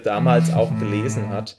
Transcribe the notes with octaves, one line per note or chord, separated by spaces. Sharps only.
E3
A2